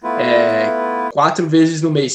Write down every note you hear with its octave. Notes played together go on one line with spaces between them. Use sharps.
A3 B3 E4 F4 B4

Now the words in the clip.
é, quatro vezes no mês.